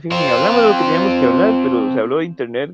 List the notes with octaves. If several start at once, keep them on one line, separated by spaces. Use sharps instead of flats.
C4 F4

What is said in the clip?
fin ni hablamos de lo que teníamos que hablar, pero se habló de Internet